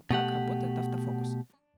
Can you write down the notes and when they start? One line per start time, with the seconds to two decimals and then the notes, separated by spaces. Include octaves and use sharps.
0.11 B2 A3 G4 F#5